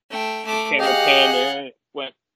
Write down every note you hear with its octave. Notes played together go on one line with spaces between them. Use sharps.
A3 G5
A3 D6
G4 G#4 D#5 F5 F#5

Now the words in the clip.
The camera panned in, it went